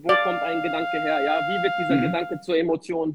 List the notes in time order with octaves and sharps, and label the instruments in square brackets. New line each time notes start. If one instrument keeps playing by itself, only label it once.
[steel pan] D5 [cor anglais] F5